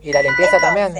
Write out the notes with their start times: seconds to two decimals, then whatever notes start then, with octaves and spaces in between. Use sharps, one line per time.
0.13 B6
0.28 B5 F#6 B6
0.43 B6
0.59 B6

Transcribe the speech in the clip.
Y la limpieza también.